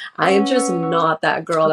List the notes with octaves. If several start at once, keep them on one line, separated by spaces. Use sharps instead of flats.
C#4 B4 F#5 C#6 E6
B4 F#5 C#6 E6
B4 F#5 C#6 E6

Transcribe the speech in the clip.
i am just not that girl okay.